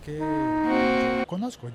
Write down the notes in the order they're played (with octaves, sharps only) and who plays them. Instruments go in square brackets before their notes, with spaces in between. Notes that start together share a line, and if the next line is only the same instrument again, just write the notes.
[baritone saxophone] D#4
[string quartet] A#3 C4 F#4